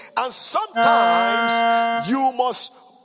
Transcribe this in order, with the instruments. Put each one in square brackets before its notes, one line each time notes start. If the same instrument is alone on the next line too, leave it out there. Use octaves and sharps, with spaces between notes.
[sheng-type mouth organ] A#3 F5 G6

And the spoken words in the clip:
And sometimes you must